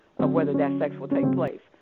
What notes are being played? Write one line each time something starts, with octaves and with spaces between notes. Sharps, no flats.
D3 F#3 C4
C#4
C#4
C#4
C#3 F#3 C4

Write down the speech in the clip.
of whether that sex will take place.